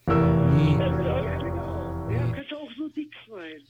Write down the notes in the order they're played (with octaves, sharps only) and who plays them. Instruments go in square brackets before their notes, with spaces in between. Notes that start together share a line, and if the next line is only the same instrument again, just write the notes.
[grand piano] F1 E2 A2 A#4 E6